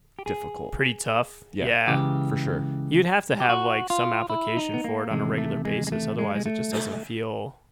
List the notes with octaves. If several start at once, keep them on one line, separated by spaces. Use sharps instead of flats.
G4
G#4
C#2 C#3 E3 G4
G4
F#4
F4
E4
D#4
B3
A#3
E2 C3 D#3 G#3
A3
G#3
G#3
A3
G#3
G#3
A3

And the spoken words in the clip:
difficult Pretty tough. Yeah. yeah. for sure. You'd have to have like some application for it on a regular basis. Otherwise, it just doesn't feel.